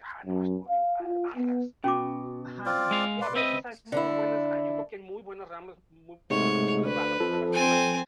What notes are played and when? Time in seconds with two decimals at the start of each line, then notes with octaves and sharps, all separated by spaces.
0.24 F#2
0.66 F5
1.00 F4
1.36 B3
1.84 B2 C#4 F#4 D6
2.66 C4 F4 D5
2.91 G#3 F5
3.21 B4 D5 C6
3.35 C4 B4 D#5 E5
3.92 D3 D4 E4
6.30 G#2 C3 G#3 A3 C#5
6.84 D2 B4
7.20 F2 F3 A4
7.53 C4 G#5